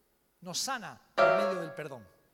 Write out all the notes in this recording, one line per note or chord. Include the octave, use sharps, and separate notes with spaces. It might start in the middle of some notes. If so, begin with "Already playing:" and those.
F#3 G4 E5 F5
C#5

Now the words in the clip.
nos sana por medio del perdón.